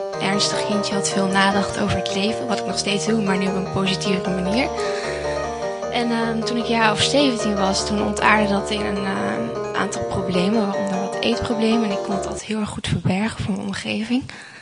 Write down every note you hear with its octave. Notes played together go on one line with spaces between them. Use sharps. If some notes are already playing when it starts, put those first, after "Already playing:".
Already playing: G3
D#3 C5
C2 D#4
D#4
C3 D4
G3 D#4
D#3 A#4
A#2 C5
G3 D5
A#2 D#5
A#3 F5
A#2 G5
G3
A#2
A#3
D#2
D#3
D#2
G#3 C6
A#5
D#2 G#5
D#3
D#2 A#5
G#3
D2 G5
D3
F5
A#3
G#4
G3
D2 A#4
D3 A#4
D#5
A#3 D5
G3 A#4
D#2 D5
D#3
D#2
G#3
D#2
D#3
D#2
G#3
D2 D#5
D3 D#5
F5
D2
G#3
D2
D3
D2
G#3
C2 C6
A#2
C2
G#3
G#5
C2 A#5
A#2
C2
G#3
G2 C6
D3 A#5
A#3 G#5
G3 A#5
G2 C5
D3
A#3 G#4
G3 F4
D2 F4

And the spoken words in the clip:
ernstig kindje, wat veel nadacht over het leven. Wat ik nog steeds doe, maar nu op een positievere manier. En um, toen ik jaar of 17 was, toen ontaarde dat in een um, aantal problemen, waaronder wat eetproblemen. En ik kon het altijd heel erg goed verbergen voor mijn omgeving.